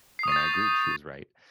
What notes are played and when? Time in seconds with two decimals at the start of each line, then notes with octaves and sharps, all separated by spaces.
0.19 C7
0.23 D#6
0.28 C#6
0.32 A6
0.36 G6